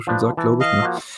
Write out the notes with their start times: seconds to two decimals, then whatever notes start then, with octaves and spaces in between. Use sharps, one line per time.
0.07 F3 D4 B4
0.37 E3 A5
0.60 D#5 F5
0.82 F3 A#3 F#4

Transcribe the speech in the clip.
schön sagt, glaube ich. Ne?